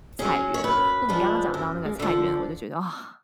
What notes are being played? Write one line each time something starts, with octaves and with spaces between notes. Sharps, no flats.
F#3 C#4 G#4
C#5
F#2 B4
F3 G#3 D4
F#2
D3 F3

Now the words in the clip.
菜园。那你刚刚讲到那个菜园，嗯、我就觉得哇、哦，